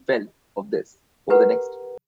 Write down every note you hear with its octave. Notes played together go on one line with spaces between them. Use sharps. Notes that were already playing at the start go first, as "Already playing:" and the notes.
G4 A#4 B4 F#5 A#5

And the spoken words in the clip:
felt of this over the next